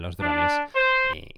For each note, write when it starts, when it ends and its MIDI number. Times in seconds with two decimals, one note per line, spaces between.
0.20 0.62 62
0.75 1.10 72